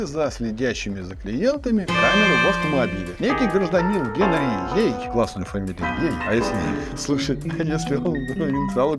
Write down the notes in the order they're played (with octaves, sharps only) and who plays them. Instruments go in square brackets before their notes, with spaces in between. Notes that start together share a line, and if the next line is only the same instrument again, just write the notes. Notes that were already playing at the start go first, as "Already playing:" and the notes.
[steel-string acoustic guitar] F3 [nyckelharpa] C5 D5
[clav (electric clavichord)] D#3 G4 G#4
A4 A#4
B3 C#4 E4 F4 A4 C5
B3
[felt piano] B1 F5 B5 G6 B6 D#7
C6 G6 A6 A#6 E7
C2 G3 B3 G#4 B5 G6
F2 D3
[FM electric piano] C#4
D3
E3
F#5
B3
A#6
G3
B5
F5